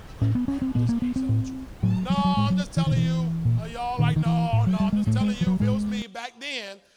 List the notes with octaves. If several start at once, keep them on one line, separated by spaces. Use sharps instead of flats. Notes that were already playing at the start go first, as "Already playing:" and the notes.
A2 C#4
B3
C#4
C4
A#2 B3
A#3
B3
C4
A2
A2 F#3
F#3
G3
F#3
A2 G#3
F#3
E3
D#3
B2
E3
A#2
A#2 D#3
D#3
E3
A2
F#3
G3
G#3
A2 A3
G#3
F3
F#3
A2 G#3